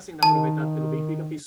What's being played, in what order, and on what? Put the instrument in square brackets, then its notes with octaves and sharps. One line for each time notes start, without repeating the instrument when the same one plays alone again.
[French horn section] D#3 [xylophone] A5